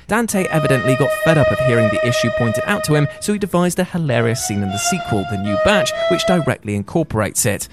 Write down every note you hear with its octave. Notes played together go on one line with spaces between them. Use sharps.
D#5
E5
F#5
F5
F5
D#5
E5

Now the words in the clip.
Dante evidently got fed up of hearing the issue pointed out to him, so he devised a hilarious scene in the sequel, The New Batch, which directly incorporates it.